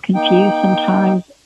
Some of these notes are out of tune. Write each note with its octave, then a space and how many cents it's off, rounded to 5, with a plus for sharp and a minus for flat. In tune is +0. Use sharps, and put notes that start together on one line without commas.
A#3 +30 D#4 +0 G5 +0